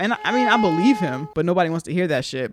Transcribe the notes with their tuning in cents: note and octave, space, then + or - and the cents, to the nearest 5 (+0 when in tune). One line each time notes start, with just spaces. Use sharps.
G#4 +40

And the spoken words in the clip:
And I- I mean, I believe him, but nobody wants to hear that shit.